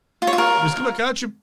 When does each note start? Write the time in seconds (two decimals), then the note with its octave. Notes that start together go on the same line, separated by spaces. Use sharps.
0.22 F4
0.27 C#5
0.33 F4
0.38 A#4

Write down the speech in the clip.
Но искам да кажа, че